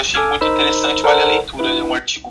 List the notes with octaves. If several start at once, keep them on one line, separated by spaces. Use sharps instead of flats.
A4 G#5 D6 E6 F6 G#6
D#4 A#4 C5 B5 E6
A4 A#4 C5 D5 F#5
D4 E4 B4